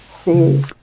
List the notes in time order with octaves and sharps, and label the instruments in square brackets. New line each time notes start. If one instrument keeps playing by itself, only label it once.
[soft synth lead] C#3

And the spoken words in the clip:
c'est